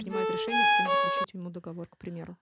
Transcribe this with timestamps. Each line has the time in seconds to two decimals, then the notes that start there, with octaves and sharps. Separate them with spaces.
0.12 A4
0.49 G#5
0.87 C#5